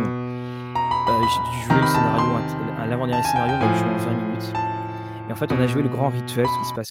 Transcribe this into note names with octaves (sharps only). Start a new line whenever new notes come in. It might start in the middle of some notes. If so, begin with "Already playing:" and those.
Already playing: B2
A#5
B5
B5
B5
C3 D#3 A#5
B5
A5
C6
A5
G#5
G5
G5
A2 F3 G#5
A5
B2
B5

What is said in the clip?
monde. J'ai dû jouer le scénario l'avant-dernier scénario, on a le jouer en 20 minutes et en fait, on a joué le grand rituel, parce qu'il se passe